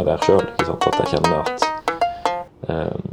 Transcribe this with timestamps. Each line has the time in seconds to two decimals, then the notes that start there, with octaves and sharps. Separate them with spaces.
0.22 D#4
0.39 A#3
0.59 E3
0.81 F#4
0.93 D4
1.06 C#4
1.24 D#4
1.46 B3
1.62 D#4
1.88 E3
2.01 F5
2.25 F3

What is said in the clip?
jeg være sjøl. At jeg kjenner at eh,